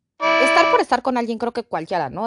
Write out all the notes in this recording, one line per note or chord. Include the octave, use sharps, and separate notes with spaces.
E4 D5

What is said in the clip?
estar por estar con alguien, creo que cualquiera, ¿no?